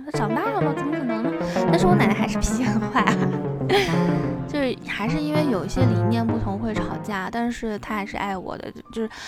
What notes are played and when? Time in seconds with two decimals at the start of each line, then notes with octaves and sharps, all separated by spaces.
0.14 D3 E4
0.30 E4
0.46 C#4
0.61 D#3 D#4
0.77 F4
0.92 E4
1.09 E4
1.24 E3
1.32 D#4
1.40 F3
1.56 F#3 A#3
1.68 E3
1.80 D3 G3
1.92 C#3 G#3
2.03 C3 A3
2.19 A3
2.35 G#3
2.46 G#3
2.51 A#2 A3
2.66 C3 G#3
2.82 G#3
2.98 D#3 F#3
3.10 D3
3.21 C#3
3.33 D3
3.45 C#3
3.61 C3
3.88 E3
3.93 C#3 F3
4.08 D3
4.23 C3
5.07 D#3
5.10 E3
5.35 B2 E3
5.76 F#3
5.81 A2 F3
6.29 G#2
6.76 G#2 F3
6.92 D#3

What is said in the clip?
那长大了嘛，怎么可能呢？但是我奶奶还是脾气很坏啊，就是还是因为有一些理念不同会吵架，但是她还是爱我的，就是